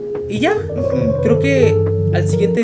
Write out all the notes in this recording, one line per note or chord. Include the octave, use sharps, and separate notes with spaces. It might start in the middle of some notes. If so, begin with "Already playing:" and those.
Already playing: G#4
E2 B2
A4
F#2 D#3 A#4
D5
C#5
C5
F2 C3 D#3 B4
C#5
C5
B4
G2 D#3 A4
G#4
G2 E3 A4
G2 D3 F3
F3 A#4
A4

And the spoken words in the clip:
Y ya, creo que al siguiente